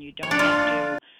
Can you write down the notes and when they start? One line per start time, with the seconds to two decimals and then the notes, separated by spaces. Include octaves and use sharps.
0.23 C#5
0.31 D4
0.39 F4